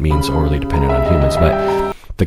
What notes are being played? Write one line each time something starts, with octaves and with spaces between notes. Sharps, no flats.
C#3 B5
C#3
G#3 A#5
E5
D#2 D#5
D#5
G3 E5
G5
A#5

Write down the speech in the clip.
means overly dependent on humans. But the